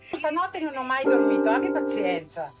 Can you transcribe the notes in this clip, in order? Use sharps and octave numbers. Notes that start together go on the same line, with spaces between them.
C#4 D4 G4 A#4 C5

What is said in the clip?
Stanotte non ho mai dormito, abbi pazienza.